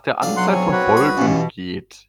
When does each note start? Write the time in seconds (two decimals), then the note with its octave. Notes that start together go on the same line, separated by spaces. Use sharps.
0.22 B1 D4 F5
0.37 F#3 F#5 C6
0.52 C4 C#5 G#5
0.72 F#4 B4
0.97 C2 G#4
1.17 E2 G2 B2 C#4